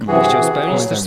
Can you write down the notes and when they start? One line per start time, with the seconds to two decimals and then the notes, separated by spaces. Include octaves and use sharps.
0.08 C3 E3 F#4 G#4
0.37 C3 E3
0.66 C#3 F#3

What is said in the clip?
Mhm. Chciał spełnić też Pamiętajmy.